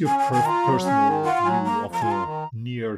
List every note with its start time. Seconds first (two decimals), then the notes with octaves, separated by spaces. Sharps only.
0.06 C#4 G#5
0.19 G#5
0.26 D#3
0.33 G#5
0.45 F4 A#5
0.65 F#3
0.85 C#4 G#5
1.06 D#3
1.25 F4 F#5
1.44 F#3 G#5
1.65 A#3 A#5
1.84 F2
1.93 A#5
2.02 F4 G#5
2.11 A#5
2.24 D#3